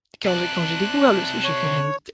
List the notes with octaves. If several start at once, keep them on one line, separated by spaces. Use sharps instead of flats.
C3 D5 A5 F#6
C#5